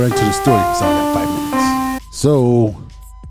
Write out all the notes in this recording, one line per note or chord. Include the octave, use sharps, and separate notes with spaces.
G4
F4
D4
C4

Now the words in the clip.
right into the story. It's only got five minutes. So,